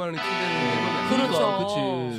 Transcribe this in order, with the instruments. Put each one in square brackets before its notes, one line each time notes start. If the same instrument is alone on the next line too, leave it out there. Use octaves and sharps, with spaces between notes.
[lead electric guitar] B1 E5 [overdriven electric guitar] B3 [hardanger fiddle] G4 A4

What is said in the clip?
원이 투자되는 네. 앨범이 아니니까 그렇죠.